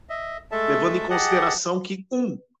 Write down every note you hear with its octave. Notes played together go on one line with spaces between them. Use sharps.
D#5 E5
G#3 A3 A4 E5 A5
G4 G#4 D#5 F#5 A5